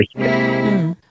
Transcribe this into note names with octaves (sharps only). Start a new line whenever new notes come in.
C3 G#3 A#3 E4